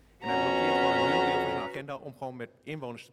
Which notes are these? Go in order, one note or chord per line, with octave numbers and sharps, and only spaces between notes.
F2 B3 C#4 F#4 B4 A#5